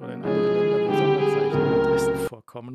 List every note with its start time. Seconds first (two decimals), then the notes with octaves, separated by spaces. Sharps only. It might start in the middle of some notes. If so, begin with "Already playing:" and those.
Already playing: F#3 A#3 C#4 F#4
0.25 F3 G#3 C#4 E4 G#4
0.89 D3 G3 C4 E4 G4
1.20 G#4
1.53 C#2 C#3 F#3 A3 C4 A#4